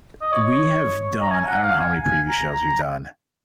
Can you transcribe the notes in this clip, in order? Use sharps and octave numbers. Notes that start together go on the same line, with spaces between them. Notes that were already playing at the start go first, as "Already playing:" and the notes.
D#5
C#5
A#5
G#5
F#5
F5
G#5
G#5
A#5
A#5